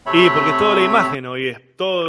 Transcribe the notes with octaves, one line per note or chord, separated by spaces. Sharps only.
C3 A3 C4 C#5 E5 B5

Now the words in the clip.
Y porque es toda la imagen hoy, es todo.